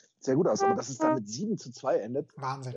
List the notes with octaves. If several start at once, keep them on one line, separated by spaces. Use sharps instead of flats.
G4
D#4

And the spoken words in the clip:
sehr gut aus. Aber dass es dann mit 7 zu 2 endet, Wahnsinn.